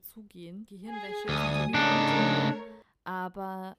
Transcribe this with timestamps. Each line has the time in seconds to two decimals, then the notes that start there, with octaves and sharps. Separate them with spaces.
0.89 G#4
1.29 D2 G#5 D#6
1.74 C#3 A3 D4 D#4 A#4 C#5